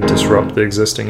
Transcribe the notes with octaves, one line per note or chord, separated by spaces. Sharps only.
F1 F2 D#3 G#3